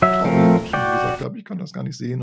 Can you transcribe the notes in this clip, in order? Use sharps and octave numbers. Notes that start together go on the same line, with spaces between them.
F#3 E5
F3 A3 C4 A#4
F#4 D5 G5